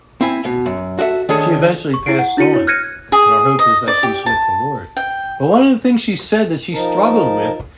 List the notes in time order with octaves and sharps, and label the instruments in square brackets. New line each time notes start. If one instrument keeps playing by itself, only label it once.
[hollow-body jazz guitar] C4 E4 G#5
B2
F#2
F#4 A4 D5 E5
D#3 C#4 D4 G#4 A4
[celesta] C#6
E4 G#4 C7 D7
F#5
D4 E4 F#4 C#7 D#7
E4 C#5
F6 F#6 G#6 A#6 C#7 D#7
[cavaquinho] G#4
D#5
D5
G4
A5
G5
[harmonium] F3 D#4 A#4 A5